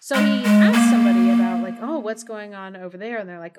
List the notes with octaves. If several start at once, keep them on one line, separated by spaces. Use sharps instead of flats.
G#3
G#3
A#3